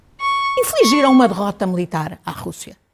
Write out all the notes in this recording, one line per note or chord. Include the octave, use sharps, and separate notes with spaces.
C#6
C#6